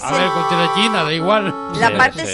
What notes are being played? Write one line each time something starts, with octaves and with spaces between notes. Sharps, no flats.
G4 A4 G5 B5 C#6 D6
C#4 A4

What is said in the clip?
a ver, contra China, da igual. La Sí, parte sí.